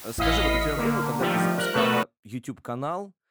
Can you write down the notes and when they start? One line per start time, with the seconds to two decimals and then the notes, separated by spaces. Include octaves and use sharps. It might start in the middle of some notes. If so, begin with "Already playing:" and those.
0.18 A1 E4 D#5 F5 B6 C#7
0.77 D3 A#3
1.20 D#3 F3 G3 A3
1.58 A#4 F#6
1.74 B2 A3 F#4 A4 B4